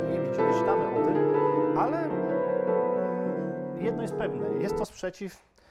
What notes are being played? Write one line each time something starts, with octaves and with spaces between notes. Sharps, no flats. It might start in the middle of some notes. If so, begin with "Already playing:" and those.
Already playing: A#2 G3 C4 E4 A#4 C5
A#2 G3 C4 E4 A4 B4
A4
D3 F3 A#3 D#4 A4
G#4 A#4
A4 B4
D3 F3 A#3 D#4
F#3 B3 E4 A#4 C5
B4 C#5
A#4 C5
F#3 B3 E4 A4 B4
B4 C#5
D3 F#3 B3 E4 A#4 C5
D3 F#3 B3 E4 A4
G#4 A#4
E3 G#3 B3 G#4 A#4
A4 B4